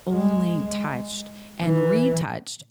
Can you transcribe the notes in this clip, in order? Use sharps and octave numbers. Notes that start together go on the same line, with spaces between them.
G#3
E3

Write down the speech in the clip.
only touched and retouched